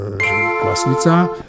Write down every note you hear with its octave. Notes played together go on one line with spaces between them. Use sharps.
F4 A4 C7 D7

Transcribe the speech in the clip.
že Kvasnica